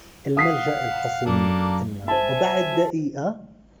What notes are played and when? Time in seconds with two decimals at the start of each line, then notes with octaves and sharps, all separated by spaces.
0.37 F5 F#5 D#6 B6 C7
1.26 F#2 A#3 D4 A4
2.08 C5 E5 G#5 A5